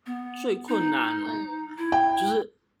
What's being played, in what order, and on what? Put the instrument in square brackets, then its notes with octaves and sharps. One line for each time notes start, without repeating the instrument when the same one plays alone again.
[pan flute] B3
D#4
E4
[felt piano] G5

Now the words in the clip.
最困难，嗯，就是，